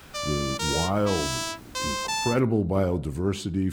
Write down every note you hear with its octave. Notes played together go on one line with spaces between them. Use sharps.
D5
A#4
E4
C5
A5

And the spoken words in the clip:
the wild, incredible biodiversity?